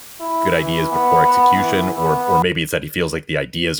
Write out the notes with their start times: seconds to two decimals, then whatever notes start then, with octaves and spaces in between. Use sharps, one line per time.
0.20 E4
0.55 E3
0.92 B3
1.25 B3
1.55 E3
1.97 B3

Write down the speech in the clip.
good ideas but poor execution, or or maybe it's that he feels like the ideas